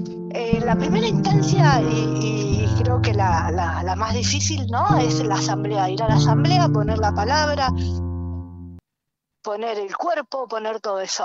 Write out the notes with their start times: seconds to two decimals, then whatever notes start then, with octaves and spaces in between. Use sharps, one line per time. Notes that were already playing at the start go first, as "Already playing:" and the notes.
Already playing: F3 A3
0.53 F3 A3
0.72 F3 A3
0.92 F3 A3
1.12 D#3 G3
1.32 C3 D#3
1.52 D3 F3
1.73 C3 D#3
2.52 F2 A2
3.31 F2
4.10 G2
4.90 C3 D#3
6.08 A#2 D3
6.88 F2
7.68 F2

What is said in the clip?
eh, la primera instancia y, creo que la, la, más difícil, ¿no? Es la asamblea, ir a la asamblea, poner la palabra, poner el cuerpo, poner todo eso.